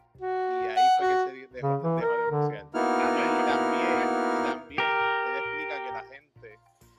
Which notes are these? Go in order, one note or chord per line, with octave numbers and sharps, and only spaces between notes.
F#4
F#5
F#4
C#3
E3
A#4
D3
A#3 B3 D#4 E4 F#4 F6
G4 A#4